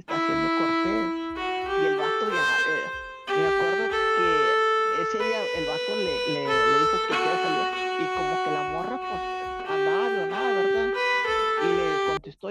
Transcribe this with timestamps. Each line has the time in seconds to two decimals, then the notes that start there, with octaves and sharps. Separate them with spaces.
0.09 E4
1.36 F#4
1.68 G4
2.00 A4
2.32 C5
3.28 G4
3.92 A4
5.20 B4
6.47 A4
7.12 F#4
7.75 F#4
9.03 F#4
9.66 G4
10.31 G4
10.95 B4
11.26 A4
11.59 G4